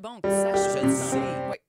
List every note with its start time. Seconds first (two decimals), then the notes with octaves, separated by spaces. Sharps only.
0.24 G3
0.54 G4
0.83 C3
1.12 C4